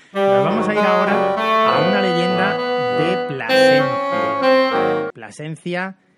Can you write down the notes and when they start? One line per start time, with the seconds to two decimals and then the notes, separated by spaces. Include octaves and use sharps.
0.14 G3
0.45 G#2 D#3 F#3
0.75 G#3
1.05 F#2 C#3 F#3 G3
1.35 A3
1.66 A2 F3 B3
2.27 A2 E3
2.58 B3
2.88 G2 E3
3.49 G#2 E3 C4
3.80 C#4
4.11 A2 F3
4.41 C4
4.71 G#2 D#3 F#3 A#3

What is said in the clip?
nos vamos a ir ahora a una leyenda de Plasencia. Plasencia